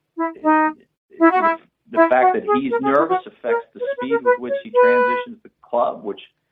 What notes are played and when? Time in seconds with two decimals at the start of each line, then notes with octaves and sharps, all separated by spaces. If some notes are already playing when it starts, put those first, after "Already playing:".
0.17 E4
0.43 D#4
1.20 E4
1.30 F#4
1.41 E4
1.95 E4
2.20 F#4
2.46 G#4
2.71 A#4
2.84 G#4
2.97 E4
3.09 F#4
3.48 A#4
3.81 B4
3.86 C#5
3.98 B4
4.11 A#4
4.24 B4
4.49 C#5
4.74 B4